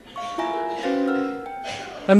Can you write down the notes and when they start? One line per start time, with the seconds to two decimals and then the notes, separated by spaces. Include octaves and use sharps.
0.16 F5 C#6
0.38 E4 F4 E5 G#5 A#5 A#6
0.53 A#4
0.83 C#4 F#4 B4 C5 F5 A6
1.08 A#4 F#5 E6 F6
1.46 G5